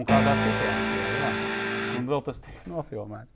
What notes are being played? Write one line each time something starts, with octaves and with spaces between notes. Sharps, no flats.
A1 A2 G3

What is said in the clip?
Un kādā situācijā, jā. Un vēl tas tika nofilmēts.